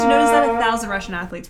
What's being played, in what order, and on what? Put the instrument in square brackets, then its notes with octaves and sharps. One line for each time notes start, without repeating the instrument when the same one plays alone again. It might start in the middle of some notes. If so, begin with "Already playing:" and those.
Already playing: [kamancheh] A#3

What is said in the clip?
to know is that a thousand Russian athletes